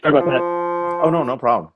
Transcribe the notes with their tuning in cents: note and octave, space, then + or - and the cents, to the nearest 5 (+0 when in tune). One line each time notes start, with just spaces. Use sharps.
F3 -10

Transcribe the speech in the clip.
Sorry about that. Oh no, no problem.